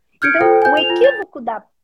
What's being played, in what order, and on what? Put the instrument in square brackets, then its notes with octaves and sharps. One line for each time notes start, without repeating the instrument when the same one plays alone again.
[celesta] F6 G6 G#6 C#7 D7
F4 A4 C5 G5
G#5 G6
F7
F4
A6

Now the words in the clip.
Então, o equívoco da